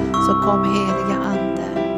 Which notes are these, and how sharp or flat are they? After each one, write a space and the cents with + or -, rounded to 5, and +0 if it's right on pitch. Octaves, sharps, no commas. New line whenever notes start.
C#6 +0 E6 +0